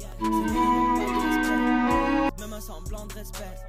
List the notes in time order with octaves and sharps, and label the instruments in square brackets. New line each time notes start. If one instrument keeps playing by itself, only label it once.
[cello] A3 [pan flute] E4
[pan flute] E4
D#4
[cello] B3 [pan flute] E4
[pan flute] G#4
F#4
E4
D#4
[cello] B3
[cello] C#4 [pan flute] E4
[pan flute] D#4